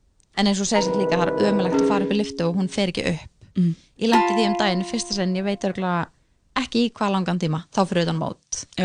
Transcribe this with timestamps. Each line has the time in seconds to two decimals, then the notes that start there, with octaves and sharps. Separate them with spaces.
0.76 C2 D#3 B4 A#5
1.72 C#4 G#4
4.13 F4 F5 A5 B5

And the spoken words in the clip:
en eins og segir samt líka að það er ömulegt að fara upp í liftu og hún fer ekki upp. Mhm. ég lendi því um daginn, fyrsta sinn ég veit örgulega ekki í hvað langan tíma þá fyrir utan mót,